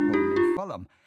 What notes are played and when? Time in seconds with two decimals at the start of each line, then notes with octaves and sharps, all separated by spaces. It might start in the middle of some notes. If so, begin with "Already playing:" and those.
Already playing: G#3 D4 F4
0.13 D#4 G4
0.36 D4 F4